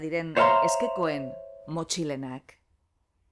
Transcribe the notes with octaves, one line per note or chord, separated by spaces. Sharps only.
C5 C#5 E5 F5 A#5 C6